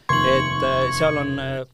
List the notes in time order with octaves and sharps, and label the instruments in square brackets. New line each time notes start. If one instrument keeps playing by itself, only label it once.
[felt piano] F1 D#2 [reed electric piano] C6 [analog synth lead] C#6 [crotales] G#6 F#7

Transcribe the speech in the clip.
et äh, seal on äh,